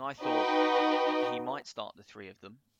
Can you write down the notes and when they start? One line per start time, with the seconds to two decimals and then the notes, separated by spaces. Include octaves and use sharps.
0.22 D#4 F#4 B4 D#5 G5